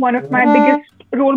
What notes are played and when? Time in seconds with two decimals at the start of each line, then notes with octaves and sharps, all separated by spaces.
0.20 C#3
0.27 D3
0.34 G#3
0.42 D4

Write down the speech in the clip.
one of my biggest role